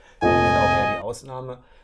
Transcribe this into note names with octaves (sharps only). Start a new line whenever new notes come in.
F1 A#1 D#5 G#5